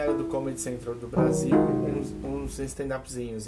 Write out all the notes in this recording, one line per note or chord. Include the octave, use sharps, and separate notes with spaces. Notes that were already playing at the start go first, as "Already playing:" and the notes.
E4
D#3 F#3
G#3 D#4 F4 F#4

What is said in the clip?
era do Comedy Central do Brasil, Uhum. uns, uns stand-upzinhos.